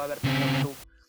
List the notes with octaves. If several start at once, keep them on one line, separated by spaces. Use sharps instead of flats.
C#3 C4